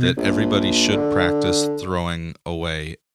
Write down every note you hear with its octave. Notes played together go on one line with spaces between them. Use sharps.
A#1
D3